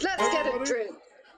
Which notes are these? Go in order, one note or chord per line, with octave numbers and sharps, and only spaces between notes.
G#4 C5 D#5 A#5 C6